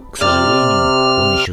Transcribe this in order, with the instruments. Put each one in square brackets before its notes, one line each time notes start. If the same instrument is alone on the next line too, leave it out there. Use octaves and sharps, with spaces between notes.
[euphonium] C3 [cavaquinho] D5 [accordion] F6